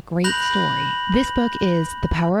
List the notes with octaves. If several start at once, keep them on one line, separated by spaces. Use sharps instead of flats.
B5 F#6 G6 A#6 F7 F#7